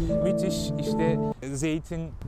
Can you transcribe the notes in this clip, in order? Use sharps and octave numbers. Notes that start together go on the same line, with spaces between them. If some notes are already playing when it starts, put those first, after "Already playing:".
Already playing: E3
A3 D5
D3
D4
D3
A3 A4
D3 A4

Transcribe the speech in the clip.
Müthiş işte Zeytin